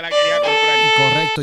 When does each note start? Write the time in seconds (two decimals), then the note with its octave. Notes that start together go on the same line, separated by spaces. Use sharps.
0.11 D5
0.43 A4